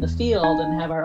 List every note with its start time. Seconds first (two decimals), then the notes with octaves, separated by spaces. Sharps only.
0.02 E2
0.44 D#4 G#5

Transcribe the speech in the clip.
the field and have our